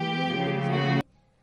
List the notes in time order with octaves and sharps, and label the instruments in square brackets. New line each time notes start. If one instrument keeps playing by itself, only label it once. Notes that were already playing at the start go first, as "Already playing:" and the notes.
Already playing: [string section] E3 G#3 G4
C#3 F3 A3
F#4